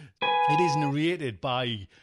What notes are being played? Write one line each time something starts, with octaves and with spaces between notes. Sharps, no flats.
B4 G#5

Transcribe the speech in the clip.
It is narrated by